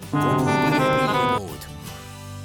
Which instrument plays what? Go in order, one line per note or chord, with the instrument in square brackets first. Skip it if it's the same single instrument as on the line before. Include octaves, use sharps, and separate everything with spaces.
[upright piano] D3 [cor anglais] G#3
[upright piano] B2
C3
[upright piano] C3 [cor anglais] D4
[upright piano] D#3
[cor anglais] D4
C4
G#3
B3